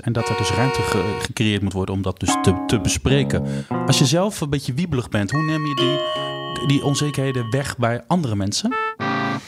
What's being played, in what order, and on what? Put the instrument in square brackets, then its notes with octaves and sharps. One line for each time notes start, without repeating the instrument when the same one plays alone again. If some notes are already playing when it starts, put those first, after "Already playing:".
[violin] F#4 A#4
[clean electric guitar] C#4 D#4 F#5 G#5 A5 C6
C#2
B2 F3
[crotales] C#6 A#6
[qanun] F4 D#5 [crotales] F#7 G7
[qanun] C#3
[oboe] A4
[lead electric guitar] A2 C#3 [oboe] G4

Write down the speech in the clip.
En dat er dus ruimte ge- gecreëerd moet worden om dat dus te, te bespreken. Als je zelf een beetje wiebelig bent, hoe neem je die, die onzekerheden weg bij andere mensen?